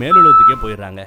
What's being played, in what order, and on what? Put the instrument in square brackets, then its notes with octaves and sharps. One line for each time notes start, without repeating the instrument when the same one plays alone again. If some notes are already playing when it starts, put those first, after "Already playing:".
[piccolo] E6